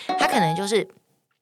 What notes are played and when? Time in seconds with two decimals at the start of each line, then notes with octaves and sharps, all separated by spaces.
0.09 F#4
0.21 F#4
0.32 G#5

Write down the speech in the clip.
他可能就是